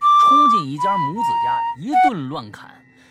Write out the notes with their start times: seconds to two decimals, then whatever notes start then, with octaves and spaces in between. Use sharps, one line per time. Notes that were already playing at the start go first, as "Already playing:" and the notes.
0.03 D6
0.79 B5
1.17 A#5
1.93 F#5